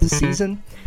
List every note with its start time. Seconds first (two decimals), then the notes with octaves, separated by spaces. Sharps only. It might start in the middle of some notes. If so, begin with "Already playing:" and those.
0.02 E3
0.12 D3
0.23 C#3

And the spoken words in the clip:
the season.